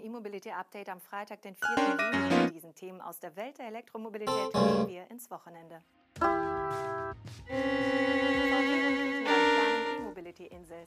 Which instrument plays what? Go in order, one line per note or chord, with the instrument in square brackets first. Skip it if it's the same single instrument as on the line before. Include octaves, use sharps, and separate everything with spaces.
[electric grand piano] G#5 F6 F#6
C#4 D4 A#4 G5 C6
E5 D6 A#6 D#7
F#2 C#4 A#6
F3 A#3 B3 C#4 D#4 F4
[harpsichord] C4 A4
D2 G2 C#3 G#3
[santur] E4 G4
[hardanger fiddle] C4 [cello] C#4 B4
[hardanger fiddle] D4 A#4